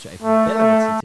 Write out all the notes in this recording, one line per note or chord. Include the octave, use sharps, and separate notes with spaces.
A3
A3